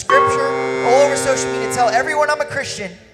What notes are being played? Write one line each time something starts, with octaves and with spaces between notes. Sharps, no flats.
C3 G4 A#4 C#6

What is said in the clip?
scripture all over social media, tell everyone I'm a Christian,